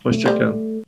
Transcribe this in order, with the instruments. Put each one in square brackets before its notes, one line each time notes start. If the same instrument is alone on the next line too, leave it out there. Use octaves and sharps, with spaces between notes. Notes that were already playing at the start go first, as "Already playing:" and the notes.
[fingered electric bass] A3
[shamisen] G3 C5